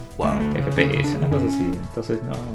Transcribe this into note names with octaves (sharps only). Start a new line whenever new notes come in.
D2 A3
G#3
D2 A3
C#3
C#3 C#4
C#3
D4
C#3
F#2 C#4